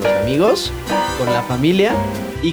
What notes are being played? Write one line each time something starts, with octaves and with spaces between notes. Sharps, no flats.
G4 A#4 B4 D5
F4
B3 E4 G4 D5 A#5
D#3 D5 F#5 B5
G#3 A#3 C5 C#5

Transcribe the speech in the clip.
los amigos, con la familia y